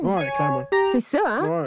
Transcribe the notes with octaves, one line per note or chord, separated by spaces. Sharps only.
C#5 G#5
G4 A#5